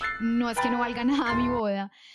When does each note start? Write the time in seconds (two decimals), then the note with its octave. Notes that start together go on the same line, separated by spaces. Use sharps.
0.01 E6 F#6 A6 C7
0.56 B4 G5 A#5 B5 A6
0.70 B4
1.26 D1 C6 A6 C7